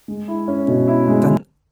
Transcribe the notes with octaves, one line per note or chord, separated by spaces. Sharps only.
G#3
E4
C#4
B2
E4
G#3